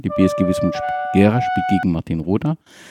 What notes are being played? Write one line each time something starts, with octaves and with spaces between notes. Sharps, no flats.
D5
F#5
F#5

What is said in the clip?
Die BSG Wismut Gera spielt gegen Martin Roda.